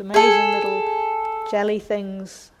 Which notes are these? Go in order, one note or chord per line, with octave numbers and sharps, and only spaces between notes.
G#4 A4